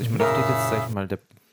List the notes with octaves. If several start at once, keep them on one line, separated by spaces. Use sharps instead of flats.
F#1 A#2 C#3 A#4 E5 D#6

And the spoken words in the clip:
Ich mhm. meine, da steht jetzt, sag ich mal, der,